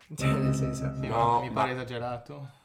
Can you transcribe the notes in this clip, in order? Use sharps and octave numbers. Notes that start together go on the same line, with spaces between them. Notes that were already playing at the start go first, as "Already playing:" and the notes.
C#2 C3 D#5 E6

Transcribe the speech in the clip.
Cioè, nel senso. Sì, No, mi pare esagerato.